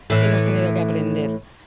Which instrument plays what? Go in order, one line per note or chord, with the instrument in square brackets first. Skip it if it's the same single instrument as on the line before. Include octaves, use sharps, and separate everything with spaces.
[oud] A2 E3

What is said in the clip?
que hemos tenido que aprender